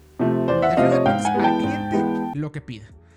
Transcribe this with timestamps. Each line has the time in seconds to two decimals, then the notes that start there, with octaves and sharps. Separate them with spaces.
0.19 C3 F3 A3 C4
0.48 E2 C5 D5
0.62 E5 F#5
0.77 C3 F3 A3 C4 D#5 F5
0.91 C#5 D#5
1.06 G#2 F5 G5
1.25 F#5 G#5
1.34 E3 G#3 B3
1.44 G5 A5
1.64 G#2
1.92 E3 G#3 B3